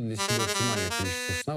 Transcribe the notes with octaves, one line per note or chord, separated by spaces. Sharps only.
G3
G#3
G3
G#3
G3
G#3
A#3
B3